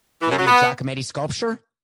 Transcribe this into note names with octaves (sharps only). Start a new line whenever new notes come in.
E3
F#2
F#3
B3